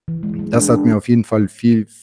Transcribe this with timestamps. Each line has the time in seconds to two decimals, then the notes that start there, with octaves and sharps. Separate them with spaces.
0.08 E3
0.23 G#3
0.39 G#3
0.55 D4
0.71 D4